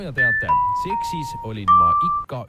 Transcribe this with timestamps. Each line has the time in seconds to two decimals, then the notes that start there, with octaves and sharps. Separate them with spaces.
0.18 A6
0.49 B5
0.90 A#5
1.68 D6